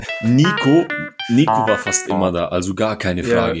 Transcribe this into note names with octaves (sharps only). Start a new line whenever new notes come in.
E5
G#3
A#4
D4
G5
A2
B3
F#4
F2